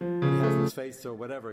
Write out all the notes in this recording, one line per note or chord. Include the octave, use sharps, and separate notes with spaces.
F3
C#3
A3